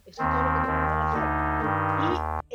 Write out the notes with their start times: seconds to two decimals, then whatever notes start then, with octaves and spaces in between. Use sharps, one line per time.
0.18 D#2 D#3 C4
0.66 D#2 D#3
1.13 D2 D3 D#4
1.61 G2 D#3
2.09 D#2